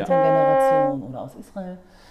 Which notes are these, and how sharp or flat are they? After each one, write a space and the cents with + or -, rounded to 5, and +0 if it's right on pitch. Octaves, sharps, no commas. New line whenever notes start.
C4 +40